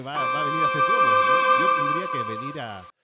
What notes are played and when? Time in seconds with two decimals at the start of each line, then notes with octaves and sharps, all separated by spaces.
0.15 C5 D6